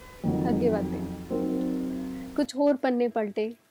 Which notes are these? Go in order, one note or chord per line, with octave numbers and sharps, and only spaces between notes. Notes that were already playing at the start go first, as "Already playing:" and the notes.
F2 D#3 F#3
F#3 C4 D#4 A#4